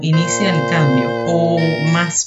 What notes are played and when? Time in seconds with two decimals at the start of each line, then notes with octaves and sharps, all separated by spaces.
0.13 A#2 C5
1.57 A#4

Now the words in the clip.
inicia el cambio o más